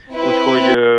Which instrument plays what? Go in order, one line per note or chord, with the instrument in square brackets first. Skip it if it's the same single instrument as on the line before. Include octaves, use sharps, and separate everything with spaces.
[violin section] C4 E4 B4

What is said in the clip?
úgyhogy